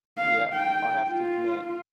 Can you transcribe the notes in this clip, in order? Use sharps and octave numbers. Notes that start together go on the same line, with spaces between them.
F5
G5
F4